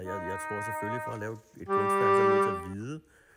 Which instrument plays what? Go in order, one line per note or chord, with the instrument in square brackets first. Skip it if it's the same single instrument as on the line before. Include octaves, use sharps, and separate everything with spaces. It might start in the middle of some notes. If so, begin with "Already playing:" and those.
[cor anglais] D#4
[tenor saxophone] G3 [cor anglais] G4